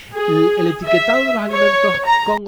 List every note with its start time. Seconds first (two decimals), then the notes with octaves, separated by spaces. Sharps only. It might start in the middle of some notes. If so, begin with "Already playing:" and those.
0.13 G#4
0.85 E5
1.53 C#5
2.06 A#5